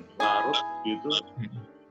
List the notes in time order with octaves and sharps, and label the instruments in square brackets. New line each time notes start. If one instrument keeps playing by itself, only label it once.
[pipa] E4 G#4